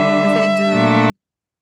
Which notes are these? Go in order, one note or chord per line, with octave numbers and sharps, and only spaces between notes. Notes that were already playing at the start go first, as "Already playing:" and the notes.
Already playing: D3 G3 D4 E5
A#2 A3 D4